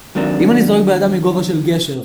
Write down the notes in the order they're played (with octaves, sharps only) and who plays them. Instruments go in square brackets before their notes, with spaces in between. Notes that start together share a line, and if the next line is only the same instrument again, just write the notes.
[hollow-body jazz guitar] D#3 F#3 A#3 C4 D4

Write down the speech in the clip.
אם אני זורק בן אדם מגובה של גשר,